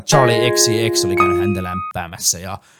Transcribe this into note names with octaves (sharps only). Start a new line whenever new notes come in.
G#3 F4
D#6 C#7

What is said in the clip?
Charlie XCX oli käynyt häntä lämpäämässä ja